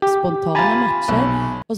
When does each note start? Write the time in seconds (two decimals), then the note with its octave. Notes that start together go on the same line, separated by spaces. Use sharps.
0.02 G4
0.55 F4 G#5 A#5 B5 A6
1.08 B1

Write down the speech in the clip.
spontana matcher. Och